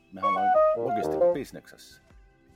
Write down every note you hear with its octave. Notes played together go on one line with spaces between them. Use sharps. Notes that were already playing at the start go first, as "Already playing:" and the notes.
C#6
F#5
D#5
A#2
F5
D#2
F3